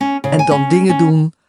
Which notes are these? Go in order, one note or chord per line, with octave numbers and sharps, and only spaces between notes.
C#4
C#3
G#5
C#4
C#4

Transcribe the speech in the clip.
En dan dingen doen